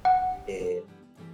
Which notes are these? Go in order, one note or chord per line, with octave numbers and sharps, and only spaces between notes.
F#5